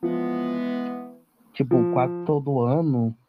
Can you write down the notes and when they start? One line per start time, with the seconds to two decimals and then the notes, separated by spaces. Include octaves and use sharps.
0.02 E3 F3 G#3 B3
1.71 F3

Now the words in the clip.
Tipo, quase todo ano